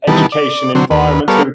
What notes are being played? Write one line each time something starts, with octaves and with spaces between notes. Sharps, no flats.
D#3 E3 G3 B3 A5
D5
D3 F#3 C4
D#2 B4
G3 B3 A4 A#4 C#5 F5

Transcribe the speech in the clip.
education environment. Here we've